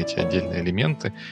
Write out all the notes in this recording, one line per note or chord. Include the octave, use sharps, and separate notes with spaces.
E4 D5
A3 C#5
E3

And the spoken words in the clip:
эти отдельные элементы,